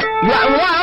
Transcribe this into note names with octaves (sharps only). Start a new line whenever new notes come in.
A4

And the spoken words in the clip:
冤枉